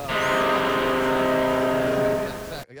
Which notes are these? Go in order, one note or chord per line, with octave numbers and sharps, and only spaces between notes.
C3 G#3